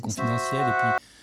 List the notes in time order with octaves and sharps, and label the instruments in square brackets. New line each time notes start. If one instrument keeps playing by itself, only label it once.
[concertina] F#4 C5 E5
[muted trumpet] F#5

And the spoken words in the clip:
ça. confidentiel et puis